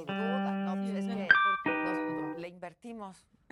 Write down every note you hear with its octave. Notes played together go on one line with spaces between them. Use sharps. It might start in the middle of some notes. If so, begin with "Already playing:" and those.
G3
D6 G6
D#4 G4 B4